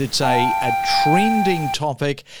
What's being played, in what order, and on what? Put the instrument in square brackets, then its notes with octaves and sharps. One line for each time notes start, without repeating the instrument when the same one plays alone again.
[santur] F5 A5 [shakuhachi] G5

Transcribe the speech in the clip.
It's a, a trending topic